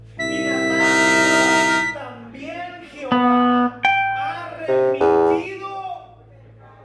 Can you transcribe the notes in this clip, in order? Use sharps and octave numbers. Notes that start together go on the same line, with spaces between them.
C2 E5 B6
D#4 A#4
B3
G5
C3
E2